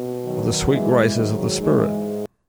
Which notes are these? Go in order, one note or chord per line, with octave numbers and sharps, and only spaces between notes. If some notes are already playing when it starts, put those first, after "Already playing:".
Already playing: B2
D#3 F#3
E3 G#3
G#2 D#3 F#3
G#2 E3 G#3